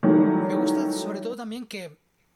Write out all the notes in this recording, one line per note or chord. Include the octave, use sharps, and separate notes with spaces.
D#3 E3 F#3 G3 A3